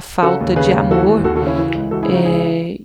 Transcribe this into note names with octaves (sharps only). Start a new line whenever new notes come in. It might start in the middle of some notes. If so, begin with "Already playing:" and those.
C#3 F#4 A4
D#2
C#3 G#4 B4
D#2
E3 F#4 A4
D#2
D#2 F#4 A4
F#4 A4
C#3 C#4 E4
E3
C#2
E3 F#4 A4
E4 G#4
C#3
D#4 F#4
C#2 E4 G#4